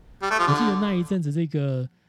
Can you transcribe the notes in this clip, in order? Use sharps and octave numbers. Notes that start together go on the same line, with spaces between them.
G3
A3
F3
D3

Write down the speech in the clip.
我记得那一阵子，这个